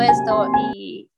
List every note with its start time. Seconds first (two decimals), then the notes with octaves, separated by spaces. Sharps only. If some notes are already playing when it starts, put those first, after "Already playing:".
Already playing: C3 F#3 A#3 C#4
0.08 G#5
0.31 C6
0.54 G#5